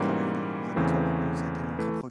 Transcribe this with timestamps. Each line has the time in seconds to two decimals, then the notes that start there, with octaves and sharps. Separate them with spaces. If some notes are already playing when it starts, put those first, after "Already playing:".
Already playing: G#2 E3 G3 A#3 C#4
0.76 E2 C#3 E3 A3 C4
1.79 E3 A3